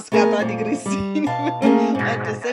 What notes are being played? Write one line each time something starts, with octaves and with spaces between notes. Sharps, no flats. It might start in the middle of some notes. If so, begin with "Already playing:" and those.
A3 B3 G#4 A#4
F2 A#2
G3
B2 F5 A5
A3 A#3 C#4 G#4 A#4
G#2 B2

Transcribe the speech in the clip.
scatola di grissini ho detto se